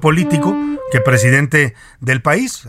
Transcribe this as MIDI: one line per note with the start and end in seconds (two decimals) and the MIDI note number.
0.20 0.76 62
0.77 1.32 72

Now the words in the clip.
político que presidente del país.